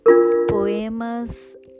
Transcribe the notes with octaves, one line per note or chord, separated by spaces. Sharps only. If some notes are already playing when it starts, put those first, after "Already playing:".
D4 F4 A#4